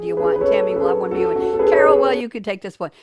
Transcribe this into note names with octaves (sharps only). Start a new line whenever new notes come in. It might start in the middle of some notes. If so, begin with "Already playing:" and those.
Already playing: G#4
G#4 B4
B4
A4 C#5
A4
G#4 B4
F#4 A4
F#4 A4
A4
G#4 B4
C#5
G#4 B4